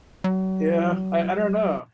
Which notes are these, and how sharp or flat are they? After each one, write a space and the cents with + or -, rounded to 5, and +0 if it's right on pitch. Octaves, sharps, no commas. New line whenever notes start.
F#3 +35